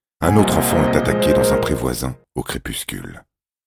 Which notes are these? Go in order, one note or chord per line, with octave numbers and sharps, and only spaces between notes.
C2 G#5
C3 F3 A#3 D#5
C2 D#5
C3 F3 A#3 D#5
A#2 D#5
F3 G#3
A#2 C5
C5
F3 G#3
A#4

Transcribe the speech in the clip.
un autre enfant est attaqué dans un pré voisin au crépuscule.